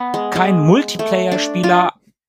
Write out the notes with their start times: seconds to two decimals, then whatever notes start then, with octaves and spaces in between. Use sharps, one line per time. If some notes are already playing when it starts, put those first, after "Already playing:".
Already playing: B3
0.14 G#3
0.36 G#3
0.99 A3
1.32 D4
1.63 F4